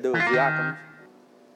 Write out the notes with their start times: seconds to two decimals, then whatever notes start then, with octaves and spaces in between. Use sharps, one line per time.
0.13 E3
0.20 F4
0.27 A#3
0.33 D#3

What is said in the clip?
do diácono